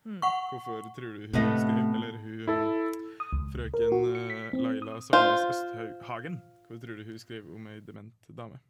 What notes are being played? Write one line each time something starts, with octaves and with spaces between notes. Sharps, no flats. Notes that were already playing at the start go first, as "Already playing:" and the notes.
F#5 C#6
A2 C3 A3 B3 D#5
E4 A4
D#6
C#2
A#4
F#4
C#7
B6
C4
D#6
F4 C5